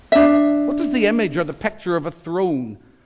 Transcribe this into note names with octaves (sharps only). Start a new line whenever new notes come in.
D4 E5